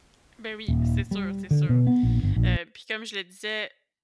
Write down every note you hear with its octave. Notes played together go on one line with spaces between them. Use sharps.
D#1
G3
D3
B2
B3
A#1
G1
A#1